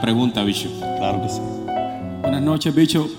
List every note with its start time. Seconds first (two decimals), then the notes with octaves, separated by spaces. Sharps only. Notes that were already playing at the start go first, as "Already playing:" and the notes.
Already playing: A2 G5
0.11 F#3
0.34 F#3
0.58 F#3
0.82 C4 F#5
1.05 F#3
1.29 A2
1.53 A2
1.68 F#5
1.76 C4 E5
2.00 F#2
2.24 F#2 E5